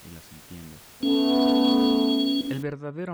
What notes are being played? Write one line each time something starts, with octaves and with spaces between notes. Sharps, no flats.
A3 B3 C#4